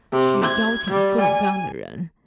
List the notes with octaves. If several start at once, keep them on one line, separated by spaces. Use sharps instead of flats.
C3
G#6
G3
G#5